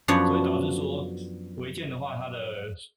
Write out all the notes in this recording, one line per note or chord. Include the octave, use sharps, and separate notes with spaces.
F#2 F3 B3 D4 C#5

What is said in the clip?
所以导致说违建的话，它的